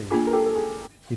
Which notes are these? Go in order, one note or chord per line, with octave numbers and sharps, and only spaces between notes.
A#3 D4 F4 G#4
A#4
G4 A4
A4
G#4